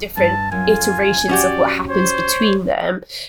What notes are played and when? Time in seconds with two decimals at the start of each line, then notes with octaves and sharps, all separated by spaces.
0.17 G2 A5
0.52 F#2 F4 G#5
1.29 C#4 F#4 G4 D5
1.89 C5 C#5